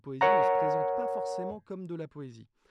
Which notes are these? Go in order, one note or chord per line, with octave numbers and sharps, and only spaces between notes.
A#4 C#5 F#5 A#5